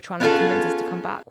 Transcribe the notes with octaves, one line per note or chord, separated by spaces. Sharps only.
B3 C#4 D4 F4 G#4 A4